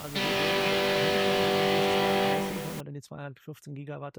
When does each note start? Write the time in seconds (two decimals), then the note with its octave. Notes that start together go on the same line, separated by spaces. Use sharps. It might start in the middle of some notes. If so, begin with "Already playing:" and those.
0.15 G3 B3